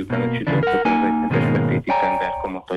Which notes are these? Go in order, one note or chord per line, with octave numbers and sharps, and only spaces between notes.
B2 A#3
D2 C#3 E3 D4
A#4 F#5
A#3 D#4 G#5
G#2 B2 D#3 G#3 A#3 C#4
C#5 D5 G5 G#5 A#5